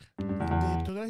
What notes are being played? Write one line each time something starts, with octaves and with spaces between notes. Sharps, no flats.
G2
G2
E2
E2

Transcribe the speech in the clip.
de todas